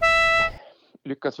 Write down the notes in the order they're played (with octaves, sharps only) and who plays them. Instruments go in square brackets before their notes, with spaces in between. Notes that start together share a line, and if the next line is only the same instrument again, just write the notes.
[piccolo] E5